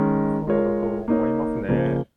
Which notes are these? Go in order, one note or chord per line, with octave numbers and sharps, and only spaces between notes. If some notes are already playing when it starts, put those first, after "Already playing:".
Already playing: D#3 G#3 C#4
G#3 F4 A#4 C#5
A#3 D#4 C#5
C#3 F3 A#3